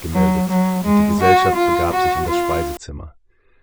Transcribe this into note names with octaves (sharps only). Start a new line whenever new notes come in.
F#3
F#3
G#3
F#4
F4
F#4
F4